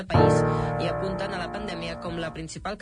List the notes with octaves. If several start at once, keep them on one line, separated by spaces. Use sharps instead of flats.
A#1 D#3 A4